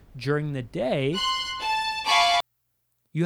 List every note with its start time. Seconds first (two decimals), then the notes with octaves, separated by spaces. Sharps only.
1.13 C6 F#6
1.60 A5
2.06 F5 G#5 A5 B5 C#6 D6